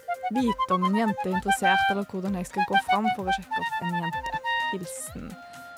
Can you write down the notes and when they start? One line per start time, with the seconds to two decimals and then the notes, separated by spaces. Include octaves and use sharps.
0.08 F5
0.23 F#5
0.35 G#5
0.47 B5
0.59 C6
0.70 C#6
0.82 C6
0.93 A#5
1.05 A5
1.17 G#5
1.32 A5
1.48 G5
1.63 G5
2.57 G#5
2.73 G5
2.88 F#5
3.04 F#5
3.27 G5
3.51 A5
3.60 A#5
3.71 A5
3.82 A#5
3.92 A5
4.02 A#5
4.11 A5
4.23 A#5
4.32 A5
4.44 A#5